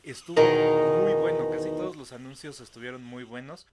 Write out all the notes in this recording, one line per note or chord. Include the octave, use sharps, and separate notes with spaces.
E2 B2 D#3 D#4 G#4 A#4